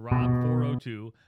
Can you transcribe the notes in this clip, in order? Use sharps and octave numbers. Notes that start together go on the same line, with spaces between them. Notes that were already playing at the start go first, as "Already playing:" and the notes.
B2